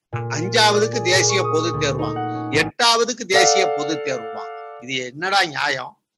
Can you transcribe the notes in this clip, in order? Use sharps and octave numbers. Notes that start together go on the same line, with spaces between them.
A#2
F4
D5
G#4
A#2
C#6
D#6
D2
D#4
F#5
C#4
A1
A4 D5 F5 F#5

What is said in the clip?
அஞ்சாவதுக்கு தேசிய பொது தேர்வான் எட்டாவதுக்கு தேசிய பொது தேர்வான் இது என்னடா நியாயம்?